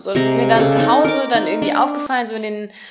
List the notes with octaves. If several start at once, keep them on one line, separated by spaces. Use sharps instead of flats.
C3 G#3 A#5
C#3 A4
C4 C#4 D#4
A#4 D6
D#4
D4